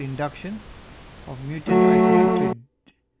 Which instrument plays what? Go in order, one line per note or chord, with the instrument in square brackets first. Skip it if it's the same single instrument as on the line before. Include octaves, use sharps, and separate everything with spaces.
[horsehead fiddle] F#3 A3